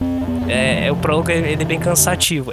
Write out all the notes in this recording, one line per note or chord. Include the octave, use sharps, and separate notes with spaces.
F2 C4
F2
B3
F2
A3
F2 D3
E3
C3 F3
F2
F2
C3
D3 E3
F2
D3
F2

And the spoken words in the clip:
É, é o prólogo ele é bem cansativo.